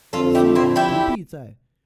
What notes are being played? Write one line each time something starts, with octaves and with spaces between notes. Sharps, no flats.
F2 D3 F3 F4 A4
E4 G4
C4 E4
E4 G4